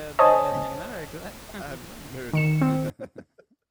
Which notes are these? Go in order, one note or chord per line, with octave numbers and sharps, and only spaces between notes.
C5 C#5 D#5 G#5 A5 D#6
D#3 C#7 E7
C4